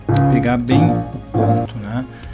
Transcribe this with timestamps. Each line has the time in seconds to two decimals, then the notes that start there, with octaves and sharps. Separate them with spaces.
0.09 C#2 C#3
0.71 A#1 A#2
1.34 A#1 A#2